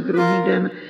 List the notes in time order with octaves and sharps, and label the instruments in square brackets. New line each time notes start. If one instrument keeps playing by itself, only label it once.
[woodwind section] B4
[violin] F4 [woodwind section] A#4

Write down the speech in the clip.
druhý den.